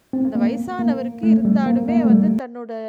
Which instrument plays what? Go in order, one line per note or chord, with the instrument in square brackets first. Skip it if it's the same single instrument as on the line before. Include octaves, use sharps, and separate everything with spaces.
[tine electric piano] C4
A#3
A#3
A3
G3
A#3
A#3
A3
G3